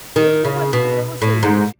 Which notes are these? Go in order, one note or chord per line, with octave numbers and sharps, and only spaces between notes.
D#3
C#3
B2
A2
G#2